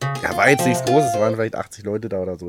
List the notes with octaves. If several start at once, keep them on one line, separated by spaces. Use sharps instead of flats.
C#3
G#4
F4
G5
F3
C3
F4
C5